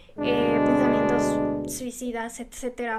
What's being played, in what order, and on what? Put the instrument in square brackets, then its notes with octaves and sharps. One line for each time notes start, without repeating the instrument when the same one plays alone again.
[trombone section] D2 B2 G#3 D4